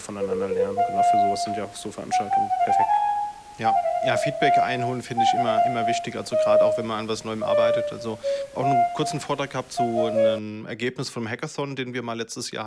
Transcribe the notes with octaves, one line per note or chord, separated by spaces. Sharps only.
B4
A#4
B4
A#4
B4
F5
F5
F#5
G5
F#5
F5
G5
A5
G#5
G5
F5
E5
F5
E5
D#5
E5
F5
G5
F#5
F5
E5
F5
D#5
D#5
D5
C#5
F5
F5
D#5
C#5